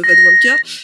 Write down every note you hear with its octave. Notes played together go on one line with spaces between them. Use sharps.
A#6